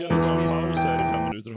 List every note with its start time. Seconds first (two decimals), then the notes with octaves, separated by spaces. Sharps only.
0.10 E2 E3
0.77 G5
0.99 G5